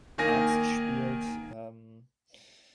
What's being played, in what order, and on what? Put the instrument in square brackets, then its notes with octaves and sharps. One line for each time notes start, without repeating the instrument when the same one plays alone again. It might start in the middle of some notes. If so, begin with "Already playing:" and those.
[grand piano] D#3 A#3 G#5 A#6